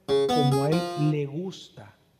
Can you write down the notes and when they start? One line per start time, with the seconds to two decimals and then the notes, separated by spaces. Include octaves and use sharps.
0.09 C#3
0.29 B3
0.52 G#4
0.72 F3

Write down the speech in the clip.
como a Él le gusta